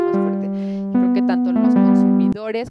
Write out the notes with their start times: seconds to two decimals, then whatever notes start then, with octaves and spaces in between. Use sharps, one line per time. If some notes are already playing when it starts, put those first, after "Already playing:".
Already playing: F4 G4
0.14 G3
0.95 B3
1.56 A3
1.64 B3
1.76 G3
1.88 B3